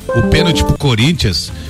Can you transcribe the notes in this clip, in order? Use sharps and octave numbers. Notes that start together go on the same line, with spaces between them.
C5
G3
A4
D4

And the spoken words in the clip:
o pênalti pro Corinthians